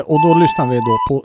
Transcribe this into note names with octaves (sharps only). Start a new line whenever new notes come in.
A5
B5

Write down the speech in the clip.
och då lyssnar vi då på